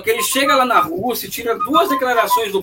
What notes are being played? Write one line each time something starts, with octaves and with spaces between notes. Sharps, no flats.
C6
C6
D#6
D#6
D#6
D#6
C6
C6
B5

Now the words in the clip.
que ele chega lá na Rússia e tira duas declarações do